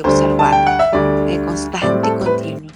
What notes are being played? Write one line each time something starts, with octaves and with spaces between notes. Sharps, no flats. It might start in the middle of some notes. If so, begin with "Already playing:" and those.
D2 D3 G3 C5
A5
G5
F#5
E5
D2 D3 G3 D5
A2 G3 C4 D5
A4
B4